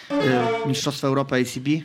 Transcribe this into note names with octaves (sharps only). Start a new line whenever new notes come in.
C#4
G#4
A#3
A3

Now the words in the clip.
e, Mistrzostwa Europy ACB.